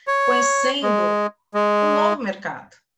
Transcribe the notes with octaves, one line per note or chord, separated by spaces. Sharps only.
C#5
G#3
G#3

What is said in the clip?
conhecendo um novo mercado.